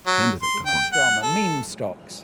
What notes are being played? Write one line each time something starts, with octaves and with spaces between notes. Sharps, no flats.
F#3
C6
G5
F#5
A4